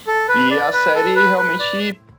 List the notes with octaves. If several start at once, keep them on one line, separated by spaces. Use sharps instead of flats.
A4
B4
D5
B4
A4
B4
B4
D5